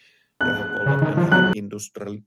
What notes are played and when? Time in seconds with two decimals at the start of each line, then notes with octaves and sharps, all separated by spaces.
0.41 F#6
0.86 C#3
1.02 D#3
1.17 F3
1.31 F#3 F#6